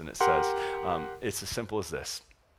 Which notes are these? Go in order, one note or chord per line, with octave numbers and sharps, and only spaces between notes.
G4 A#4 F#5 C6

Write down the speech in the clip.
And it says, um, it's as simple as this.